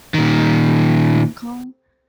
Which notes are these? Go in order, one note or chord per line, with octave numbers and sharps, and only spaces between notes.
A#2 D#3